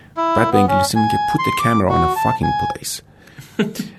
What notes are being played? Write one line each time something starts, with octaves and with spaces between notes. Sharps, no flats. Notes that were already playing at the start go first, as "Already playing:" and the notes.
E4
B3
C#4
G#5
C6
D6
F#4
A5
G#5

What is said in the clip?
بعد به انگلیسی میگه put the camera on a fucking place.